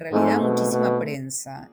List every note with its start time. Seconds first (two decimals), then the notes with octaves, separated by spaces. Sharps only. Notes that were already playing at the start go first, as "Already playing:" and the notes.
0.12 G#2 A3 C4 D#4 G#4
0.41 B2
0.72 B2